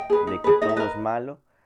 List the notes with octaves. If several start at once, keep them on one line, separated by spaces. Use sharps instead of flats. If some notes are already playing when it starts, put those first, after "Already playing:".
Already playing: D#5 G5
G#4 B4
D#4
G#4 B4
D#4 D#5
E5
A#4 B4 D#5